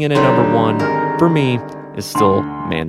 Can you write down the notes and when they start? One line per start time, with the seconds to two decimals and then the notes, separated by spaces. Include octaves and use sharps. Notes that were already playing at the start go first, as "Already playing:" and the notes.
0.15 D3 D#3 F#3 G3 D#4 C#5 C6
0.79 G#1 G#4 A#4 F6
2.15 D2 F#5 C6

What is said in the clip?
in at number one for me is still Man